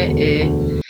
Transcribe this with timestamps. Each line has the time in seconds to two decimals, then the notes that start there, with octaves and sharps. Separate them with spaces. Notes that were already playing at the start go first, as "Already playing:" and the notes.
Already playing: E1 D3
0.08 D2
0.24 E1
0.41 D2